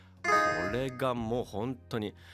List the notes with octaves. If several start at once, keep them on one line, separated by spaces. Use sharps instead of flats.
D#4 F4 G#4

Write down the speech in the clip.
これがもう本当に